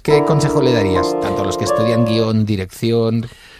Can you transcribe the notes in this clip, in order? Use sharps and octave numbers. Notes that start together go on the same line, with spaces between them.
D3 E4 A#4
F3 C5
C#5 D5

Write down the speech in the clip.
¿Qué consejo le darías? Tanto a los que estudian guion, dirección...